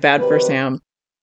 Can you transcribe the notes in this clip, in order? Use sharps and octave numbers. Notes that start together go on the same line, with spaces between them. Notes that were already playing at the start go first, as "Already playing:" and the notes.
C3 D#3 F#3 B4